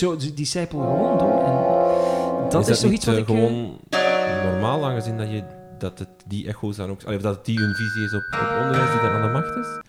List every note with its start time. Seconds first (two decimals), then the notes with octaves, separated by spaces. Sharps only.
0.74 F2 E3 F3 C4 C#4 F4
3.92 F#3 D#4 C#5 D5 F#5
7.57 F#6 G6
8.33 G#3 A#3 E6 G6
8.74 D#3 D#4 E6 D7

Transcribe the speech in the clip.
zo, die zijpel gewoon door. En dat is, is zoiets wat ik... gewoon normaal, aangezien dat je dat het die echo's dan ook... of dat die hun visie is op, op onderwijs die dan aan de macht is?